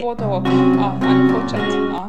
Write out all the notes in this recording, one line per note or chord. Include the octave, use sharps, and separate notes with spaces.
C2
C3 F#3 C#4 F#4
C2
C3 F#3 C#4 F#4
A#2
G#3 C#4 F#4